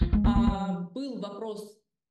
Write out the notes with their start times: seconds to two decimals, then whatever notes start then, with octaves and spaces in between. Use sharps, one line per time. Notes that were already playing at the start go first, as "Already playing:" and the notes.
0.01 F4
0.13 G#3
0.24 A#3
0.36 A#3
0.47 F#3